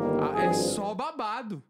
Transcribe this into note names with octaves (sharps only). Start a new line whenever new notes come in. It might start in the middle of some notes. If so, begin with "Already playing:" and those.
Already playing: G1 D#3 G3 A#3
G#1 G2 F3 G#4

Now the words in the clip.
a- é só babado.